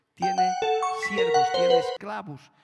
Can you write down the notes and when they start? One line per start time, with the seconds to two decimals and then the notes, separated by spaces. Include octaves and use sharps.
0.22 G5
0.38 F#5
0.62 A4
0.82 C#6
1.03 B6
1.18 A#4
1.34 F#5
1.54 C5
1.70 B4